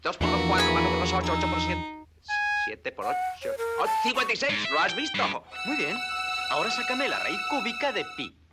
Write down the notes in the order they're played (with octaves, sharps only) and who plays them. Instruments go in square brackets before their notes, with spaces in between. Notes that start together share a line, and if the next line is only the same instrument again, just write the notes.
[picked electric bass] E2 F3 D4 [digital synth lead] E3 [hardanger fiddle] A#3 F#4
[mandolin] G#4 B5
[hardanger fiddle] D#4 [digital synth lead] E6
[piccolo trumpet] G#5
[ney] F#5
C#5
A#4
A5
C#6
[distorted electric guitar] G#2
E5
G5
G2
[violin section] F#5 E6